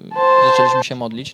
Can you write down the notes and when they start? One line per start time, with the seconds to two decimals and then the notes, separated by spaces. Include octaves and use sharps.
0.14 C5 A5